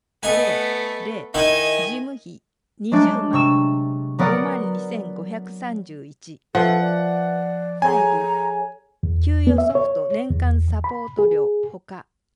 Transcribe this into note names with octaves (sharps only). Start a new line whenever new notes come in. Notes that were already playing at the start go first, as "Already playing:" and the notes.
A3 B3 D#5 G#5
D#3 D#4 E4 D#5 G#5
F#3 G#3 A3 D4
C3 C#6 E6 E7
F#3 B3 A#4 D5 F#5
F3 A4 B4 E5 F#5
D5
G#4 A4 C#5 G#5 A#5
E2
B3
E5
C#5
E2
B5
G#4